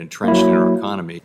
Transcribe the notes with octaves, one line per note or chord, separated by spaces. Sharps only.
F#3 A#3 E4